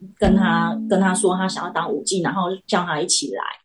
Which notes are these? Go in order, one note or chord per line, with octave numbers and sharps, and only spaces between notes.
A3 C#4